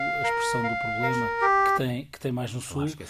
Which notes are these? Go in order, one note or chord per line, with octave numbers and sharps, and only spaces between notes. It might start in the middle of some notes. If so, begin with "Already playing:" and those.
Already playing: F5
A#4
F5
A#4
G4